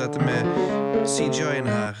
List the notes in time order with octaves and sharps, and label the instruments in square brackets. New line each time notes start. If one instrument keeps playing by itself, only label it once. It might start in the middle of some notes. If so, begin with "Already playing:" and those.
Already playing: [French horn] D3
[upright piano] D#3
E3
F3
F#3
[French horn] C#3 [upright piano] G#3
[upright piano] A3
[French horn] C3 [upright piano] A3
[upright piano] G#3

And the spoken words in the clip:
Dette med CGI-en her,